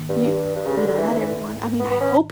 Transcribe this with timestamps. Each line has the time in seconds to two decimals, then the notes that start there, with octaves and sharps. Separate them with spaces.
0.09 G2
0.25 G2
0.56 G2
0.66 C#3
0.77 D3
0.87 D3
0.98 E3
1.79 B3
1.90 B3
2.00 C#4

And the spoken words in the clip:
you you know, not everyone. I mean, I hope